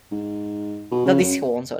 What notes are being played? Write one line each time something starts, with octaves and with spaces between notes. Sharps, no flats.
G#2
B2
C#3
F#2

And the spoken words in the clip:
Dat is gewoon zo.